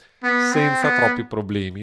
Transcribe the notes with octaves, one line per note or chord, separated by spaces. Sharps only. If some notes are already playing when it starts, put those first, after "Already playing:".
B3
C4
B3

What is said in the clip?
senza troppi problemi.